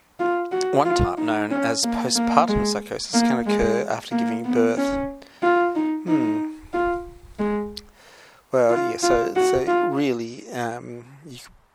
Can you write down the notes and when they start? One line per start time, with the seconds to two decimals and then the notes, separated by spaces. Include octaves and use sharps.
0.20 F4
0.52 F#4
0.85 F4
1.18 D#4
1.51 C#4
1.83 A#3
2.15 A#3
2.49 G#3
3.14 A#3
3.47 G#3
4.11 A#3
4.45 B3
4.77 C#4
5.43 F4
5.76 D#4
6.08 D#4
6.74 F4
7.39 G#3
8.70 F4
9.03 F4
9.36 F#4
9.68 F4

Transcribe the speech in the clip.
one type, known as postpartum psychosis, can occur after giving birth. Hmm. Well, yeah. So, so really, um, you could